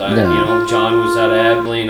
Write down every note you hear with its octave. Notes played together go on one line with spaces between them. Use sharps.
G4
F4
F4
F4
F4